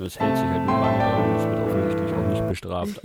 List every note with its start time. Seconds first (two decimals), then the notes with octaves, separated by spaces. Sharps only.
0.20 C3 A3 C4 E5 A5
0.68 A2 A3 C4 G5 C6
0.84 E5 A5
1.00 D5 G5
1.16 A2 E3 A3 D4 E5
1.64 G2 E3 A3
2.12 A2 E3 A3